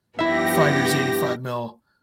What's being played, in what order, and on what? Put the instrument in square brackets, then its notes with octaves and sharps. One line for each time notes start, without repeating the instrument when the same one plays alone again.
[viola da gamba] G2 F3 B3 [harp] E4 E5 [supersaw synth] G4 A#6